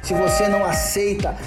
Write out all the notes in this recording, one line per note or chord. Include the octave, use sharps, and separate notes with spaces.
D5 D#5 G5